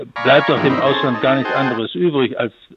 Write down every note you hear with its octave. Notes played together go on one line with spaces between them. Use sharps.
D5 F5 G#5 A#5 B5 C#6
G#2 E3 F3 G3 A#3 D4
D#4 E4 A#4 C5 B5
C4 C#4 G#4 A4
D#4 A4
F#4 G#4 A4 C5 D#5 G5